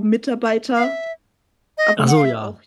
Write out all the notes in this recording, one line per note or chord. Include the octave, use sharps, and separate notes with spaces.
F5
E5
D#5
F#5
F5
E5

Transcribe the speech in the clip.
Mitarbeiter. Aber so, ja. auch